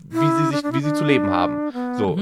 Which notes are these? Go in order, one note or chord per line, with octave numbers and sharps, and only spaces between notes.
E4
D4
D4
E4
D4
B3